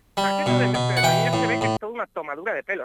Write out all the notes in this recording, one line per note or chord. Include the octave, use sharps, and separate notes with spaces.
G3
B2
B2
F#5
E3 G5
A2
A2